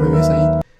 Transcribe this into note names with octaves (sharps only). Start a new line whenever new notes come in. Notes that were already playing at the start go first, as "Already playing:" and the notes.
Already playing: D#2 D#3 F#3 A#4 B4
E5
E5